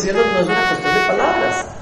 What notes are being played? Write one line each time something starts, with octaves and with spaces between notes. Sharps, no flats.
G#4
F#4
F#4
F#4